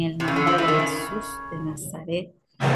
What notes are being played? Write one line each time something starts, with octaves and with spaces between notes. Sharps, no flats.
C3
C#3
D3
F3
E3
D#3
C#3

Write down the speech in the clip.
el nombre de Jesús de Nazaret,